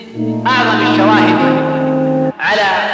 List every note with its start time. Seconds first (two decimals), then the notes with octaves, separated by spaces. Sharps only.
0.14 A#2 A3 D#4
1.37 F#2 D#3 F#3 A3 C4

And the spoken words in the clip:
أعظم الشواهد على